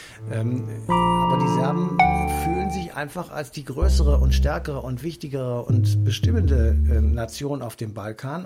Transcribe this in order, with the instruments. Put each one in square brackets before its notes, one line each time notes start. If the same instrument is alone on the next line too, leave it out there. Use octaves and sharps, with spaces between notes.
[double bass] A2
[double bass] A#1 [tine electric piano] F3 B5 D6 [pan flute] A#5
[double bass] D3
[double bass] D2 [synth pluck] F#5 [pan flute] G5
[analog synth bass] C2
[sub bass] G#2
F2
D2